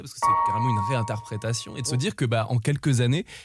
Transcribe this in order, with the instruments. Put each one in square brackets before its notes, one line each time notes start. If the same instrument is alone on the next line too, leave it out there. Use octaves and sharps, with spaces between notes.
[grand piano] A#5 C#6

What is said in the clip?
parce que c'est carrément une réinterprétation et de se dire que bah en quelques années,